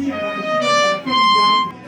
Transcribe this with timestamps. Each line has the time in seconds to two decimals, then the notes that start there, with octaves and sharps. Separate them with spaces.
0.12 D#5
0.60 D5
1.07 C6